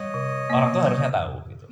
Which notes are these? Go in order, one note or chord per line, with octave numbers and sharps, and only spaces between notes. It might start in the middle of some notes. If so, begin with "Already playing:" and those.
Already playing: G3 C#5 D#5
C3
A#3
F#3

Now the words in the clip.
orang tua harusnya tahu gitu.